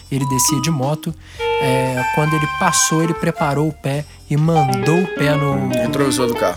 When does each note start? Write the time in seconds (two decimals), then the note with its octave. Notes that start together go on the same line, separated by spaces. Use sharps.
0.21 B5
0.49 D#4
1.40 A#4 A5
1.97 G5 A5
2.26 C6
3.03 A4
3.36 F5
4.56 G5
4.68 G3
4.83 G#4
5.05 G#4
5.17 C#4
5.33 C#5
5.52 G2
5.71 D#4
5.86 D3
6.00 D4
6.19 A#4
6.36 A4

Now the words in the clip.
ele descia de moto. É, quando ele passou, ele preparou o pé e mandou o pé no, Retrovisor do carro.